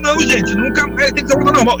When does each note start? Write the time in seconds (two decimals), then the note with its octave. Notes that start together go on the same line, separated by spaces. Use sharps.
0.14 A2 G3 B3 E4 G6
0.29 A6
0.43 G6
0.58 F#6
1.32 B2 F#3 C#4 E4